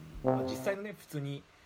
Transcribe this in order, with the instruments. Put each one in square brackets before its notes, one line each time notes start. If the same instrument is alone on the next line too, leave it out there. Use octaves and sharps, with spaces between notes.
[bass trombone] C3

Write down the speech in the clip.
まあ実際のね普通に